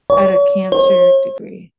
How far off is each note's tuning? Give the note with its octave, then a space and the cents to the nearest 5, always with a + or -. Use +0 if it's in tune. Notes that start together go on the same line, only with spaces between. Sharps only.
C#5 +40
C#5 -45